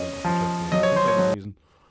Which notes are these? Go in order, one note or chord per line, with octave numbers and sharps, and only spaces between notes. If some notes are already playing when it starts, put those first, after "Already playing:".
Already playing: C#4 D#5
F3
F#3 D#5
C#5
C5
C#5
F#3